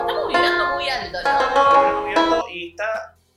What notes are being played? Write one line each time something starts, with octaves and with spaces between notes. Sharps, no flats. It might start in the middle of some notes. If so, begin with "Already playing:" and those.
Already playing: C#3 F3 A#3
F4
C#4
C4
C#4
E3 G#3
E4